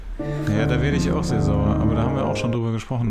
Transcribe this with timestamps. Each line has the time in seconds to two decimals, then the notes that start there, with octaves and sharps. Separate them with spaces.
0.19 D3 D4
0.37 D#4
0.56 D2 C4
0.92 F3 C4
1.17 C4
1.29 D2
1.41 C4
1.65 G#2 D#4
1.84 D4
1.93 G#4
2.02 G#2 A#4
2.15 C5
2.21 A#4
2.39 C5